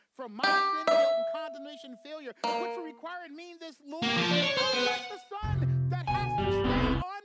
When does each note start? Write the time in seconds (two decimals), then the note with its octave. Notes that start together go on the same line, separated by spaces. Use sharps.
0.43 G4
0.87 E5
2.44 A#3
4.02 A#3
4.17 F3
4.31 D4
4.43 C#5
4.57 C5
4.73 B3
4.87 F#5
5.43 F2 C3
6.07 B2 D3 G#5
6.38 G1 F2 G3
6.64 E1 C2 B3 C4 E4